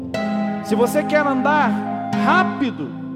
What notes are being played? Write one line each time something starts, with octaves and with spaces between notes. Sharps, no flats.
G#3 E5 G5
F5
G#3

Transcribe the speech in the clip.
Se você quer andar rápido,